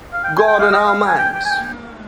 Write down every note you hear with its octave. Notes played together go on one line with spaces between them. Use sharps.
F5
G5
G#5
G5
F5
D#5
F5
G#5
G5
G5
G#5
G5